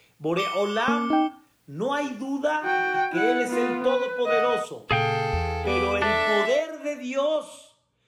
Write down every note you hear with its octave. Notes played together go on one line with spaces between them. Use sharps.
D6 C#7 G7
A#3
D#4 G5
F#4 G5
E4 F#5
B3 F4
B4
D#5 F#5
A#2 C#3 G#4 A4 F5 G5
E2
B3 D6
D4 A4 E5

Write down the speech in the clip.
Boreolam, no hay duda que Él es el Todopoderoso, pero el poder de Dios,